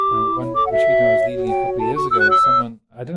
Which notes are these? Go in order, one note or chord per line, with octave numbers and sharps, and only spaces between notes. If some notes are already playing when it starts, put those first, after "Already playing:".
Already playing: G4 D6
E4
E4
C#5
A4 D6
F#5
F#4 E5
F#4
C#5
C#5
F#4
C#5 G5
F#4
A4 A5
F#4 C#6
F#4 E6
F#6
C#5 E6
C#5